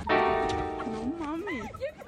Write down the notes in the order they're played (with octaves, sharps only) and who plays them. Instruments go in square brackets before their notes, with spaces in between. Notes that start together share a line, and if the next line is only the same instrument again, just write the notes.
[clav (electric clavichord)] A3 D#4 F#4 G4 A4 A#4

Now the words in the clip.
No mames.